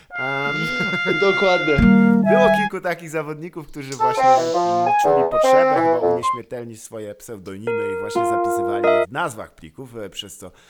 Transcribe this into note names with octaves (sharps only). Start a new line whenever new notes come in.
F5
D#3 G3 A#3
E5 G#5
A4
C4
E3
F3
G#5
E2
D#5
C4
E3
F2
C6
A#4
F4
A#4 D#5 E5